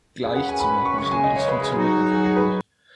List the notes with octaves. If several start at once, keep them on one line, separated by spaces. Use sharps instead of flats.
F#2 F#3 C#4 G#4 B4
F#5
G#5
B5
C#6
F#2 C#3 G#3 C#6
G#5
D#5
C#5
B4
G#4
F#3 D#4 F#4
G#4
G#4
B4